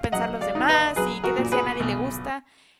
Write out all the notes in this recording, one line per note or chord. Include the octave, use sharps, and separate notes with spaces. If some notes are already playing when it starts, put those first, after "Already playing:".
Already playing: F5
F#3 D#5 F#5
D5 F5
D#4
B4 D#5
F#3 G#4 B4
F#4 A#4
A#2
G#4 B4
B1